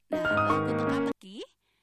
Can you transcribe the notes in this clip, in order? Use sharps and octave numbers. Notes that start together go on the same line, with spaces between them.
D#4
F6
G#2
D#6
D#3 C#6
A#3
C#4